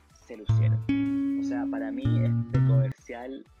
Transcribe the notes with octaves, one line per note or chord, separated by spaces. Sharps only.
A2
C#4
A#2
C3